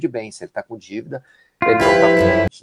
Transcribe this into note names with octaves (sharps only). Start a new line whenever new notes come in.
F4
F3 E4 G4 B4
F#2 F3 A4